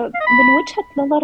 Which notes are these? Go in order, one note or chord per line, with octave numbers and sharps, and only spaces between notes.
F5
D#5
B5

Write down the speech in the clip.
من وجهة نظر